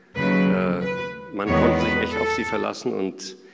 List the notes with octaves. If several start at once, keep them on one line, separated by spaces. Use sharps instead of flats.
D#2 C#3 F#3 B4
B4
E2 D#3 G#3 B3 C#5
B4
A4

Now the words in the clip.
äh, man konnte sich echt auf sie verlassen und